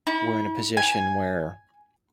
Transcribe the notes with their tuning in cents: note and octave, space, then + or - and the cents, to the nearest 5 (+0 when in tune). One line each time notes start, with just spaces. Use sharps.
E4 -40
G#5 +5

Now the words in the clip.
we're in a position where